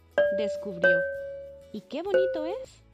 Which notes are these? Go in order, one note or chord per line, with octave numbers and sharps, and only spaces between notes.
D5
C#5
C5